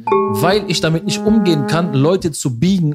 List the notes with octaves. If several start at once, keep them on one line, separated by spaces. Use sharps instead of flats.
G#3 G4 A5
G#3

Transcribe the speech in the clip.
Weil ich damit nicht umgehen kann, Leute zu biegen.